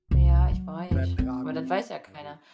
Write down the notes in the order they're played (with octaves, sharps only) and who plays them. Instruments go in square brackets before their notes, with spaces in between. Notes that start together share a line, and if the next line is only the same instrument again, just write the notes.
[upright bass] C2
F#3
F2
C4